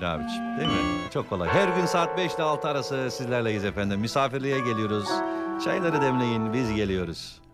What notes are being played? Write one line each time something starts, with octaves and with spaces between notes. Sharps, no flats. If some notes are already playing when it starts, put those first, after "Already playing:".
A#3
F2 D4 C#5
A4 A#4 C5 C#5 F#5 A5
C#5 D5
E4 F#4 C#5 A#5
A4 A#4